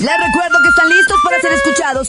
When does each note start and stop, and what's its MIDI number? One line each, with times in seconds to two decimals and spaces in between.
0.09 0.37 81
0.51 0.88 89
0.90 1.06 91
1.12 1.29 86
1.30 1.41 72
1.43 1.78 73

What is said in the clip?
Les recuerdo que están listos para ser escuchados